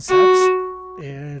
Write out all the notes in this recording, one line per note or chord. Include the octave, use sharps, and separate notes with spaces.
F#4